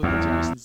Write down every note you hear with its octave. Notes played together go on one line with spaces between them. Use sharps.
E2